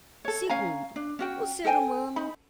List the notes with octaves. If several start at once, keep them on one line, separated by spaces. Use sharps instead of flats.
A4 C#5
C#4 F5 G#5 A#5
D4
C#4 F#4 G5
A4 C5 G5 G#5
D#4 B5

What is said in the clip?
Segundo, o ser humano